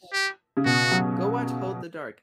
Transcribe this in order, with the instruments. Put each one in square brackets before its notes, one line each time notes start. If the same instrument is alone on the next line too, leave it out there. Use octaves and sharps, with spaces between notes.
[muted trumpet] G4
[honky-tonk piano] C#3
[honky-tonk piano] B2 [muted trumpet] F#4
[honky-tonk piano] F#3